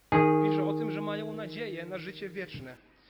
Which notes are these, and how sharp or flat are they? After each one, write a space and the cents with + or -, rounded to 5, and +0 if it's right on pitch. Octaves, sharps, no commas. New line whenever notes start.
D#3 +0 G#4 -15